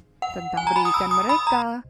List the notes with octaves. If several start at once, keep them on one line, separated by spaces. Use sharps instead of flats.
F#5
G#5
A#5
B5
D#6
E6
D#6
B5
A#5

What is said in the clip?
tentang pendidikan mereka,